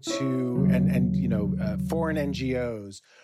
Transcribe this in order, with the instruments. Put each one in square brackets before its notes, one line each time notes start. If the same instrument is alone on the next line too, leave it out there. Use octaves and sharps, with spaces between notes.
[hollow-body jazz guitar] E4 C#5
[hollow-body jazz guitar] D#2 [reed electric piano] C#3 F#3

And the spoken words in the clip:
to, and, and, you know, uh, foreign NGOs